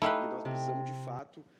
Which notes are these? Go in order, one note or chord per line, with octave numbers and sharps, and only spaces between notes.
A3 D#4 E4 G4 B4 F5
C3